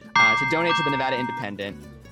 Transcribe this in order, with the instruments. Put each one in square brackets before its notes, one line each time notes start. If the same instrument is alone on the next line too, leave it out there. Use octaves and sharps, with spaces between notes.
[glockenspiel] A#5 D6 G6 C7
A#5 D6 G6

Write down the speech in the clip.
uh, to donate to the Nevada Independent.